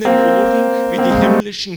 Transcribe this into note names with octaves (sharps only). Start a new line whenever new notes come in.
A#3 C4
A#3 C4
G#3 A#3
G3 A3